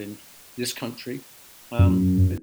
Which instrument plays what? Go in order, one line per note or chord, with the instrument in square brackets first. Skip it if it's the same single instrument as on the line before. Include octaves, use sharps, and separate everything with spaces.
[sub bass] F#2